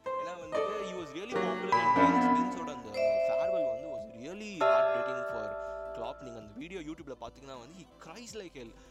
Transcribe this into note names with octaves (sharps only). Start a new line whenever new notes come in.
C5
A4 D5 D#5
F#3 A#3 G4
A#2 B5
F#2 F3 C4 D4
B3
C5 D5 E5
G4 D5 E5 A5 E6 F6